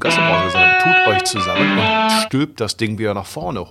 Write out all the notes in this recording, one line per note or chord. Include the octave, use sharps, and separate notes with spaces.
E3 E4
C#5
F#4
D5
G2
A3 A4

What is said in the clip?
Gastrobranche gesagt habe. Tut euch zusammen und stülpt das Ding wieder nach vorne.